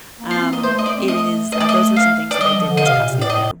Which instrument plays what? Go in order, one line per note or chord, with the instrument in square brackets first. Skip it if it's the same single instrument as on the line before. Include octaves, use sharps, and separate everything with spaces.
[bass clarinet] A#3
[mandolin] F4
[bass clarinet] C4
[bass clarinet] A#3 [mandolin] D#5
[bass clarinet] A3 [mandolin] C5
[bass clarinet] A3
[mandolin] D#5
D5
[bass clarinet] C4
[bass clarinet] A3 [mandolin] D#5
[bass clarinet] A3 [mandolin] D#5
[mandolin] D5
D#5
F5
D5
[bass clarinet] G3 [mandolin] D#5
[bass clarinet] F3
D3
[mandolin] D#5
[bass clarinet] C3 [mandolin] F5
[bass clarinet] A#2
C3
A2
[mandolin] D5
[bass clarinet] A2 [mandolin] D#5